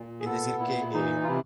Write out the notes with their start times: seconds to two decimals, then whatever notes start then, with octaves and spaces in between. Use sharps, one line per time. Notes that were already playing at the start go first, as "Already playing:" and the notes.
Already playing: A#2
0.20 G#4
0.25 B3 A4
0.59 A#2 E4
0.94 E3 D#4
1.23 F4
1.27 C3 E4